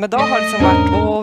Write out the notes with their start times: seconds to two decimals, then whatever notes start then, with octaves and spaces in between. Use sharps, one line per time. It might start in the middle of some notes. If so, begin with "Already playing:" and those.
0.14 A3 D#5
0.60 E2 G#2 C#4 D4 A#4 C5